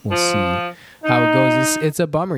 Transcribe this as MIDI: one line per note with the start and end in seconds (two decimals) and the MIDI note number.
0.11 0.67 53
1.03 1.85 63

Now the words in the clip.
We'll see how it goes. It's, it's a bummer.